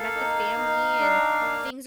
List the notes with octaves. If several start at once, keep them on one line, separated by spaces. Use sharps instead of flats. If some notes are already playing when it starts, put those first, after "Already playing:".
Already playing: A#3 A4 F5
D#4
D#4
D4
A#3